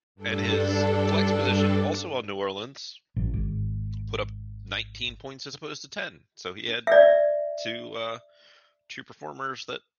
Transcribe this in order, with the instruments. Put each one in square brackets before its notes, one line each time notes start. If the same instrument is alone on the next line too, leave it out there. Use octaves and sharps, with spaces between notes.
[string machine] G2 D4 A4
[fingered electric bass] A1
G#1
[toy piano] D5 E5